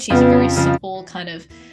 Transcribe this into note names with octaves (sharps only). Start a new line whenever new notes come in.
F2 C#3 F3 B3
C#3 F3